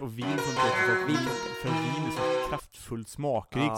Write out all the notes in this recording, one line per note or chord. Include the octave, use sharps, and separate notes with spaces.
F#2
A#4
B2
F#3
E4
A#4
D#3
B2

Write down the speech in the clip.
Och vin funkar också för att Vin vin, för att vin är så kraftfullt smakrikt